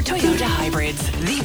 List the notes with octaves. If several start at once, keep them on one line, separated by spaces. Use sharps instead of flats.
E4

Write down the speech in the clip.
Toyota hybrids. The